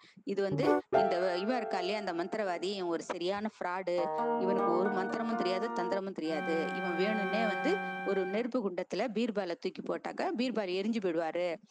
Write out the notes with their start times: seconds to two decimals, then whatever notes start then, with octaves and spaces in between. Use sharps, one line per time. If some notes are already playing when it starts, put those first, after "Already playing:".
0.51 D3 C#4
0.63 D4 F#4 B4 F#5
0.92 G4 A4 E5 F5 G5
3.98 D#3
4.18 A#3
4.58 G3
4.85 F#5
5.09 D5
5.32 F4
5.62 A#4
6.28 F#3 G5